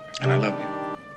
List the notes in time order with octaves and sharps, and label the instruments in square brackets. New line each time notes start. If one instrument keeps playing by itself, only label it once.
[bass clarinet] C3 [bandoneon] D#3 G3 D4 G4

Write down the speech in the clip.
and I love you.